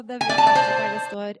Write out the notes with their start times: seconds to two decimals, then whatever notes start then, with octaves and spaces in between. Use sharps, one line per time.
0.21 G#5
0.29 D5
0.38 A5
0.47 D5
0.55 C5